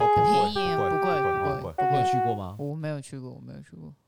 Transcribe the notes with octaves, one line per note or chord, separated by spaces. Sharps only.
G#4
G4
F#4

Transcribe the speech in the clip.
很便宜，不贵，不贵，不贵，不贵。你有去过吗？我没有去过，我没有去过。